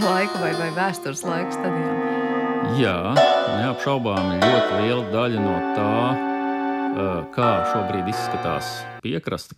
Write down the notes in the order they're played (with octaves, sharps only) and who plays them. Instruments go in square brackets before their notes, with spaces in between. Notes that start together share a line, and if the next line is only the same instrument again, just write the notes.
[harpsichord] F4 F#4 A#4 D#5 G#5
A1 F#4
F4
[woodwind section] D#3 F3 B3 C4
[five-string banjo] B3 F#4 D5 E5 A5
D4
A3 D#4 F#4 B4 E5
[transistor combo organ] C#4 G4 F#5 A5
[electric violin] A#3 D4 [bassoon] F#4 [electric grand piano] D5 A5 [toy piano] D#6 E6
[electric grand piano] A#2 [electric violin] C5 G5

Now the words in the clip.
laiku vai, vai vēstures laika stadijām? Jā, neapšaubāmi ļoti liela daļa no tā, kā šobrīd izskatās piekrasta,